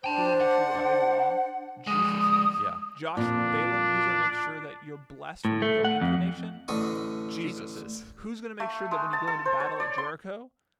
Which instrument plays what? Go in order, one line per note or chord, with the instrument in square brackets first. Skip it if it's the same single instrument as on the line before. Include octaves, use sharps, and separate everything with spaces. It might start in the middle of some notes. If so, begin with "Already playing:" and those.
[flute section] D4 C5 [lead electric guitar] G5 A5
[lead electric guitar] F#5
[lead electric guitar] F3 G#3 [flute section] D#6
[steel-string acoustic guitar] F2 A#2 [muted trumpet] D4
[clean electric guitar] A2
A3
F#5
F2
[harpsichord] A1 D3 D#5 C#6
[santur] A3
G#3
A5
A4
C5
C#5
D5
C6